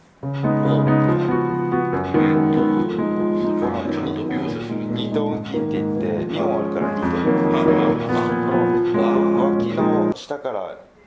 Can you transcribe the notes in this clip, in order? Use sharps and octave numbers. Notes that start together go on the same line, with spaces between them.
C#3
G#3 B3 D#4
C#3
G#3 B3 D#4
F3
B3 F#4
F3
B3 F#4
F#2
D#3 G#3 B3
F#2
D#3 G#3 B3
F3
G#3 D#4
F3
G#3 D#4
F#2
D#3 F#3 B3
F#2
D#3 F#3 B3
A#2
G#3 D#4
A#2
G#3 D#4
G#2
D#3 A#3
G#2
D#3 A#3
F3
G#3 C#4 F4 G#4
F3
G#3 C#4 F4 G#4
F2
D#3 F#3 A#3
F2
D#3 F#3 A#3
A#2
F3 B3
A#2
F3 B3
F3
G#3 C#4 F#4
F3
G#3 C#4 F#4
A#2
F3 G#3 D#4 G#4